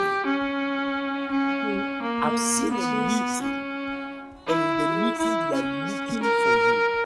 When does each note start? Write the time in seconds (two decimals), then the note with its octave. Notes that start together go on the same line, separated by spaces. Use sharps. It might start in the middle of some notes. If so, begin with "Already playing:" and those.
Already playing: G4
0.26 C#4
1.31 C#4
2.02 A#3
2.72 B3
3.42 C#4
4.47 E4
5.18 E4
5.53 C#4
6.22 A#4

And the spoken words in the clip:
you. Hmm. I've Yes, seen a Jesus. meeting, and in the meeting, they are looking for you.